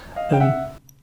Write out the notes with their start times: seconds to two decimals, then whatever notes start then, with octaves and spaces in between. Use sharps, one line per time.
0.16 D#5 F5
0.33 G5
0.40 E5 F#5